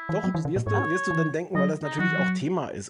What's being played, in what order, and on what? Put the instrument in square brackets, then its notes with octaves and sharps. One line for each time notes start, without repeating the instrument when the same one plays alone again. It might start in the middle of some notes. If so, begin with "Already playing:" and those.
Already playing: [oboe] E4
[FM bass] E3
F#3
E3
C#3
A#2
[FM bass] G#2 [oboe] C#5
[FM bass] E3
[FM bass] F#3 [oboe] D#5
[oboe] D#4
[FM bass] F#3 [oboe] F#4
[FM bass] E3
F#3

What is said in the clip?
Doch, doch, wirst du, Ah. wirst du dann denken, weil das natürlich auch Thema ist.